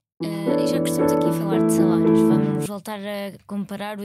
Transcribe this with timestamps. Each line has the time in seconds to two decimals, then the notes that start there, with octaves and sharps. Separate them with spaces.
0.20 E3
0.46 B3 D4 A4 C#5
0.73 E3
0.98 B3 D4 A4 C#5
1.25 E3
1.52 A3 E4
1.78 E3
2.04 A3 E4
2.30 D3